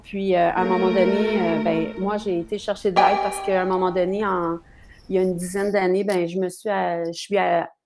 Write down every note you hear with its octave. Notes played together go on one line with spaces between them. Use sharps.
A3 A#3 F#4 A4 A#4
G4 G5 G#5